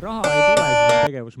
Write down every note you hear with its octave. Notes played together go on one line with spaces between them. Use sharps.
D4
D4
A#3